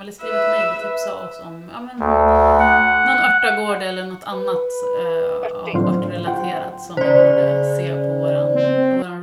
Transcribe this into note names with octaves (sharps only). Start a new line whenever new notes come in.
B4 E5
D2
F#5
B4
A2 D3 F#3 C4 F4 C5
F4 C5 F#5 G5
C#3 C5 D5
C4